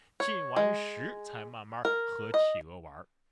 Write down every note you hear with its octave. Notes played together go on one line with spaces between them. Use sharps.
C#5
G#3
A#4
D#5